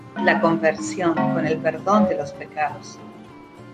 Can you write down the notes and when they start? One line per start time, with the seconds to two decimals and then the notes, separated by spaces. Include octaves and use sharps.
0.16 G#3 C#4 A#5
0.32 G3 G#3
0.78 D#4
1.17 D3 G3 A3 C4 F#5 C#6
1.92 C#5 D5 F#5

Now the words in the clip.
la conversión con el perdón de los pecados.